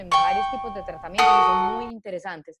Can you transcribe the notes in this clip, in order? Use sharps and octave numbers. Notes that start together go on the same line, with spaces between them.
G5 C#6
F#4 A4 A#4 D#6